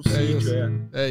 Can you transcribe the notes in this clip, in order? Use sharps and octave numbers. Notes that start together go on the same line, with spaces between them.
A2 C#3 E3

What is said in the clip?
é sítio, isso. é. É